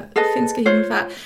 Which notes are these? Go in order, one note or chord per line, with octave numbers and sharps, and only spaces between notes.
G#4 A4 B4 D#5
F4 C5 C#5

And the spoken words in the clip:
finske himmelfart.